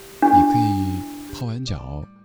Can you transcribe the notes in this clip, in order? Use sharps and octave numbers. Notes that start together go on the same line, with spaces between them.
D4